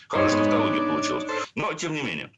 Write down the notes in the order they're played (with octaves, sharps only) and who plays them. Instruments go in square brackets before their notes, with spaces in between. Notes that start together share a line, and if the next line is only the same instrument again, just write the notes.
[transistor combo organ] G2 C5 [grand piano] D#4 C#5 D#5
[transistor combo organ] G#2 B3
D4
A4 C5